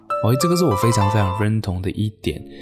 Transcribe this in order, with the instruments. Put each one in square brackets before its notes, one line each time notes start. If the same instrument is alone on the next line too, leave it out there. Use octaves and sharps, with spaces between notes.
[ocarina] D5 [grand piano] E6
[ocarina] D5
[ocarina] C5 [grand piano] D6
[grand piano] B5
C6
B5
A5